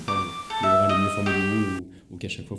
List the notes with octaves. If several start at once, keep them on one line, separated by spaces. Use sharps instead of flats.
D6
A4
E5
D#5
G4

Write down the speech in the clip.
ce pas les, les, bras les mieux formés du monde ou, ou qu'à chaque fois,